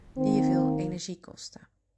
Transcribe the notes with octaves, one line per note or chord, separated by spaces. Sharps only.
D#3 A#3 C4